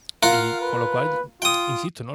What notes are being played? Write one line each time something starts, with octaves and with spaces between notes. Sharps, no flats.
F4 A#4 F5 F#5
B4
F4 G5 D#6